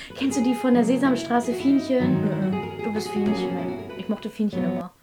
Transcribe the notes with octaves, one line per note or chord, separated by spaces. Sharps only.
B4
A#4
G#4
G#4
C#3 F#3 A#3
E4
A#4
G#4
F#4
E4
D#4
G#2 D#3 F#3
E4
F#4
G#4
A#4
G#4
F#4
G#4
F#4
B2 F#3 A#3 C#4 G#4
F#4
E4
F#4
A#4
B4
B2 F#3 B3 C#5